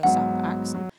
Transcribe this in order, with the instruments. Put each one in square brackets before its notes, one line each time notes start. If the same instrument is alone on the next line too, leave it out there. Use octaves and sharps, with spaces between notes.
[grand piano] G#2 F#3 B3 [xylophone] F#5
[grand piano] F#3